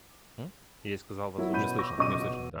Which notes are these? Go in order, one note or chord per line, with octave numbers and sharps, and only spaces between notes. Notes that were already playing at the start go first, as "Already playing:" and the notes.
F#3 E4 A#4
B2 C#4 B5 G6 D#7
C#6 D6 E6 A#6
B1 C#3 D#5 D6 A#6 D#7
B2